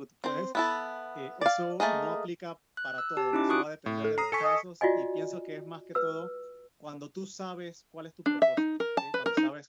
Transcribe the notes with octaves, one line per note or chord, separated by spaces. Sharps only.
C4 C5
B3 E4 A4
D5 F5
A3 A#3 G#4 D#5
F#6
E6
G4 A5
C#4 D#4 E4 G4 D6
F#4 C#6 D#6 F#6 D7
A2
A4
A#5 D#6 C7
A4 G#5 C#6 B6 C#7
D#5
F4 F#4 D5 D#5 G#5
B4 E6
D4
E5
D#4
A#4
A5
B4
A#4
D#4